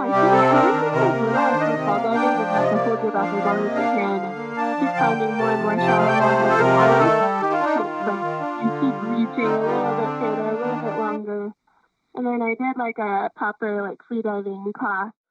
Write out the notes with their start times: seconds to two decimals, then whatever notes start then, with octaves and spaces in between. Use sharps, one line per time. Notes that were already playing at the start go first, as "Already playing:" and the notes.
Already playing: G3
0.12 C3 G4
0.32 C4 A4
0.53 D4 A#4
0.73 D#3
0.93 C3 A#4
1.13 A#3
1.33 D4 C5
1.53 D#3
1.61 D#5
1.74 C3
1.88 F5
1.94 A#3
2.14 D4 G5
2.35 F3
2.55 C3 D5
2.64 D#5
2.74 A#3 D5
2.96 D4
3.16 F3
3.22 F5
3.36 C3
3.44 D5
3.49 D#5
3.56 A#3
3.76 D4 F5
3.96 F3
4.17 D3
4.36 A#3
4.57 D4 A5
4.78 F3
4.86 F5
4.97 D3 G5
5.18 A#3
5.38 C3 A5
5.58 F3
5.78 C3 A5
5.88 G5
5.98 A3 F5
6.07 G5
6.14 D5
6.18 C3 C5
6.39 F3
6.49 A4
6.59 C3 A#4
6.77 A3 F4
6.87 G4
6.99 D#3 A4
7.19 G3
7.41 D#3 G4
7.53 F4
7.61 D4 D#4
7.77 D#3 F4
8.00 G3
8.21 D#3
8.40 D4
8.61 D3
8.81 G3
9.02 D3
9.22 C4
9.42 D3 D#4
9.63 G3
9.69 F4
9.75 D#4
9.82 D3 D4
10.03 C4
10.23 D#3
10.43 A#3
10.64 D#3
10.84 D4